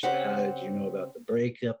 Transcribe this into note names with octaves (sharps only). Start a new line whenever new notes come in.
C#3 C4 G4 F#5